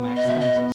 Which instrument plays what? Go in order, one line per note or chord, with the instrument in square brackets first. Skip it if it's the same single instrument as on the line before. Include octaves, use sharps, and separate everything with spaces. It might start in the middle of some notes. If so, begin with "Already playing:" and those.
Already playing: [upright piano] B3
[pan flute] D#5
[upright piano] B2 [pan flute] E5
[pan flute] D#5
[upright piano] B3